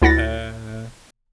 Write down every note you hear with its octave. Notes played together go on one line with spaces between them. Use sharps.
D2 E4 F#5 A6 A#6